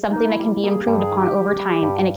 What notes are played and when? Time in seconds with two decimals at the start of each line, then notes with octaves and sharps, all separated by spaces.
0.11 D#4
0.16 A#3
0.28 E4
0.40 G3
0.46 E4
0.64 A#3 G#4
0.82 G4
0.87 G2
0.99 G#4
1.11 D#3
1.17 G4
1.35 G3 G4
1.60 G3
1.83 G2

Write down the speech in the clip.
something that can be improved upon over time, and it